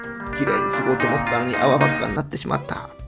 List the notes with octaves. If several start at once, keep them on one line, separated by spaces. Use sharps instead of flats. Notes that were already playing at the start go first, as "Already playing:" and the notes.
Already playing: A#3
G3
D4
G3
A#2 D4
A#2 D#4
A#2 F4
A#2 D#4
A#3 D#4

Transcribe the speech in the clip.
綺麗に継ごうと思ったのに泡ばっかになってしまった